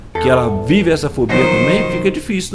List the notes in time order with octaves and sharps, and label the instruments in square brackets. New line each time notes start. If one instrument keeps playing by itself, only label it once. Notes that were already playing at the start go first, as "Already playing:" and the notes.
[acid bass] E2 [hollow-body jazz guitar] A4
[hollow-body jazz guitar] B2 F3 F#3 [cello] D#3 C5 [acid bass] D#4